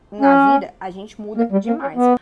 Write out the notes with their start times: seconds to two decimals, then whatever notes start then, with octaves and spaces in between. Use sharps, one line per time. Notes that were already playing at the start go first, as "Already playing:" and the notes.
0.21 C#4
1.37 A#3
1.52 G3
1.67 A#3
1.81 C#4
1.96 B3